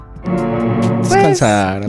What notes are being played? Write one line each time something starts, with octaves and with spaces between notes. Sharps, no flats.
A#2 D3 F#3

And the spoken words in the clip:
Pues, Descansar.